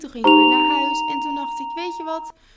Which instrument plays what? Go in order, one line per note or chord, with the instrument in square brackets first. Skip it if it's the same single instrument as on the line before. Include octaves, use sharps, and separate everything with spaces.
[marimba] D#4 G4 C5 [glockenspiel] A#5 F7